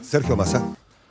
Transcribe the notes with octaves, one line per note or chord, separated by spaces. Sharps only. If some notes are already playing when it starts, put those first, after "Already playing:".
F2
E3 G3 A#3